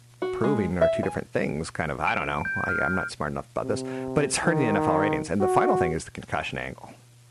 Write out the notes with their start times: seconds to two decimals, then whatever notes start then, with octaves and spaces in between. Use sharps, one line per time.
0.22 F#4
0.44 G#3
0.81 E5
1.03 G#5
2.08 D7
2.45 G6
2.69 F6
3.64 C3
4.45 D#3
5.41 F#4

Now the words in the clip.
proving are two different things. Kind of, I don't know. I, I'm not smart enough about this. But it's hurting the NFL ratings. And the final thing is the concussion angle.